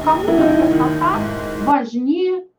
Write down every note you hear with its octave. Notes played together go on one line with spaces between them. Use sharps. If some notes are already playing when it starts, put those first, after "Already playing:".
Already playing: D#2 D4
F#3 E4
D#4
E4
D#3
G#2